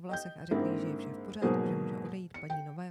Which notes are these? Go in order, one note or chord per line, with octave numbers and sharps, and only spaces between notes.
D#5 G5 G6
G#2 D3 A#3 C4 E4 G#4
G#2 B2 F#3 A#3 G#4 C5
C#7
G5